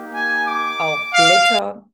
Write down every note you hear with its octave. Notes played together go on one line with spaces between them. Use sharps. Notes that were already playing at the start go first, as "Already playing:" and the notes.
Already playing: A#3 D#4 G4
G#5
D6
F5